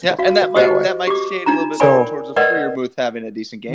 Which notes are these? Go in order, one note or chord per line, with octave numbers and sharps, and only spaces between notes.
F#4 F5
F#4 G4 C5 D#5
G4 D6
D4 D#4 F4 A#5
A#4 C#5 D5 G5 G#5 B5
A#4 B4 D5 D#5 F#5 G5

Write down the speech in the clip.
yeah, and that might that, that, might shade a little bit so, more towards the Freiermuth having a decent game.